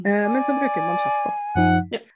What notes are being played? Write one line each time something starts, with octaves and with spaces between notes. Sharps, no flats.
D5 G#5
F#2 F3 D#4 F#5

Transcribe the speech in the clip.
Eh, men så bruker man chat, da. Ja.